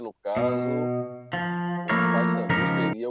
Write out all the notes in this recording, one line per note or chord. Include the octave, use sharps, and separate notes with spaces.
B2
F3
F3 A3 A#3 E4 A#4 C#5
C#3 F3 G#3 D#4 G4 A#4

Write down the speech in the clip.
no caso, o Paysandu seria